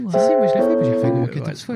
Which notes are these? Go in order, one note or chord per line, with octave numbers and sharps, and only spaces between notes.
G#4 C5 E5 G5
B3 E4 A4 C#5
A#3 C#4 F4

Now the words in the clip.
Si, hein. si, moi je l'ai fait, puis j'ai refait comment Euh, 14 fois.